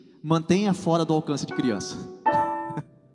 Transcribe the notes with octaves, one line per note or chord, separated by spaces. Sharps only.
F#4
E4 D5 A5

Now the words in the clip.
mantenha fora do alcance de criança.